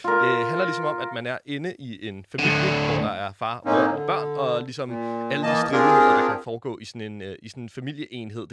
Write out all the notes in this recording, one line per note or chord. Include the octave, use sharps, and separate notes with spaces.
F4 A#4
A2 D3
A2 A#3 C4 C#4 D#4
D3
A#2
E3 A#3 D#5 A5
C4 D4 F4 G4 G#4 A#4